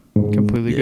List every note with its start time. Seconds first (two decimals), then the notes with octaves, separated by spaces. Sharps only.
0.16 G#2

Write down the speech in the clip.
completely Yeah.